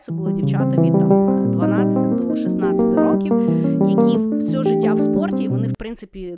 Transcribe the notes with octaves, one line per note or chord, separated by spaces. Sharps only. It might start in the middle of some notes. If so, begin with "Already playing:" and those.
E3
G3
C#3
C4
E3
G3
G3
C4
A#2
D#4
G3
C4
A#3
D#4
F#3
G4
A#3
D#4
G3
A#3
E3
C#4
G3
A#3
A3
D4
E3
G4
A3
D4
G3
C4
B2